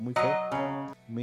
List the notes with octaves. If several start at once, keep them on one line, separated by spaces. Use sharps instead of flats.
F#3 D#5
C#3